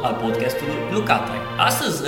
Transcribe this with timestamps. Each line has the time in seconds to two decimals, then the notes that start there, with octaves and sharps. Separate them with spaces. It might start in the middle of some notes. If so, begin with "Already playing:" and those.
Already playing: A#2 A#4
0.28 C5
0.72 A#2 D5
1.15 C5